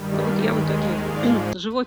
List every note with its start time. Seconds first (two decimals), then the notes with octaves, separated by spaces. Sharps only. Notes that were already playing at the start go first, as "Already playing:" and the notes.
Already playing: G2 D#3 G3
0.16 F5 G#5
0.45 D#2 D#3 G#3 G5 B5
0.75 F5 G#5
1.04 G#2 F3 G#3 D5 F5